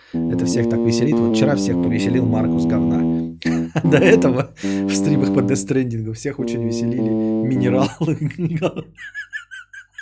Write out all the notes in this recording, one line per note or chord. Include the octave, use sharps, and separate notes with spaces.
E2
F2
A#2
A#2
A2
G2
F2
E2
G2
F2
E2
E2
F2
F2
G2
A#2
A2
G2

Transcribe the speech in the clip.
Это всех так веселит. Вот вчера всех повеселил Маркус говна. До этого в стримах по Stranding всех очень веселили минералы.